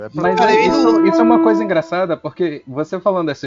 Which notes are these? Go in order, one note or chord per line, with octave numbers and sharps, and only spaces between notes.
A4
E4
E4